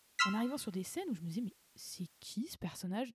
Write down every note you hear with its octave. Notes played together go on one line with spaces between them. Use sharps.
C6 E6 F6 B6